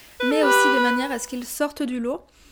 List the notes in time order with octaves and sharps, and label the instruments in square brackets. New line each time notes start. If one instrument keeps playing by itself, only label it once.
[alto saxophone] B4
A4
[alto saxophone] G4 [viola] B4